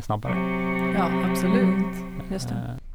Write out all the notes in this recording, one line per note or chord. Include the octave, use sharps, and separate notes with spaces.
C3 F#3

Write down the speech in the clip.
snabbare. Ja, absolut. Mm. Just det. Eh,